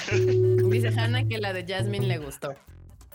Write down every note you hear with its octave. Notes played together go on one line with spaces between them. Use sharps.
A2 F#4
A#2
B2